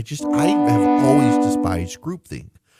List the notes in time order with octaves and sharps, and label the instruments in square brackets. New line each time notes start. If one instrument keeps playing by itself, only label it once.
[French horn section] B3 D4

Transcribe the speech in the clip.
just I have always despised groupthink